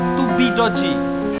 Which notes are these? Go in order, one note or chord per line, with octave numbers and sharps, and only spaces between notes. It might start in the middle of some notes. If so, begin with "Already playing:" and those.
Already playing: F3 B3
F4
C#4
G#3